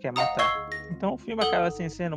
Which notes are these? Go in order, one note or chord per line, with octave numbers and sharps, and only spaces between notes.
D#5 F5 F#5 A#5 D#6
D#5 C#6 E6 G#6 C7 G7
A#6
A4 F#5 D#6 G7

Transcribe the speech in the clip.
quer matar. Então o filme acaba assim, sendo